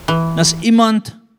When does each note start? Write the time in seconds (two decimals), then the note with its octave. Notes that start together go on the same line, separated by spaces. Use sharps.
0.08 E3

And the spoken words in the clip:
En as iemand